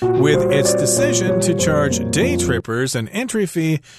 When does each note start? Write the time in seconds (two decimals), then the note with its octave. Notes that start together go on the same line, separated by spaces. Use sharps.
0.02 A#2 F#4
0.18 F#4
0.33 G3 C5
0.49 C#5
0.65 C4 D5
0.96 A#2 C#5
1.27 G3 C#5
1.59 F2 C5
1.90 A#3
2.22 F2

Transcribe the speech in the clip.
with its decision to charge day trippers an entry fee